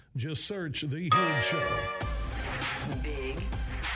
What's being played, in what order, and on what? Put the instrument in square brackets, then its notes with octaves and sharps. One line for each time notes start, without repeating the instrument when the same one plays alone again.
[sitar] F#2 F#3 A#3 [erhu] D5 [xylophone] D#6